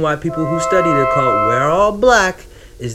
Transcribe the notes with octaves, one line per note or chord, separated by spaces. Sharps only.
C5 E5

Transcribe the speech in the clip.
why people who study the occult wear all black is